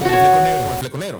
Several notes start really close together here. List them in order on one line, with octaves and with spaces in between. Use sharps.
F#5 F#4 A5 C#5